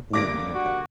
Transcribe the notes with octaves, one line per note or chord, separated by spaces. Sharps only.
D3 G3 A#3 D6 A#6 D7
F#4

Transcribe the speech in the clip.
burro, né, cara?